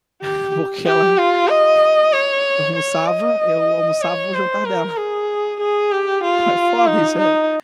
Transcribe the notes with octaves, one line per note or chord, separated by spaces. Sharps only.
G4
G4
F4
D#5
C#5
C#5
D#5
C#5
C5
A#4
G#4
G#4
G4
F4
D#4
D#4